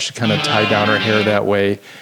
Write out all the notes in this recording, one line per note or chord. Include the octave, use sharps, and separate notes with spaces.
D#3
D3
F4
F#2
C5
G3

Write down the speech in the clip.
She kind of tied down her hair that way,